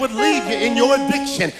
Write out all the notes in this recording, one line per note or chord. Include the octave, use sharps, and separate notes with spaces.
G#4
F4
C#4
C#4
C#4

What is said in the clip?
would leave you in your addiction,